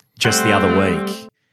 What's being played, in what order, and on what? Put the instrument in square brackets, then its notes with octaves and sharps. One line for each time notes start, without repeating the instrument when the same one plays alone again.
[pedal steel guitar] G3 F#5 C6 [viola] A3 C4